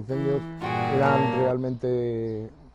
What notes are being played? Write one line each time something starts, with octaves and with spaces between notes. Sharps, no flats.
E3
G2 A#2 F4 F#4 G#4 F#5 G5
A#3 C#5 A5